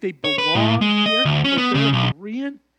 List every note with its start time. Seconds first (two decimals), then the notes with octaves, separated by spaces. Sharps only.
0.24 C#5
0.38 B4
0.55 A2
0.81 G#3
1.06 D#5
1.25 D2
1.44 C#4
1.58 B3
1.75 C#3
1.93 B1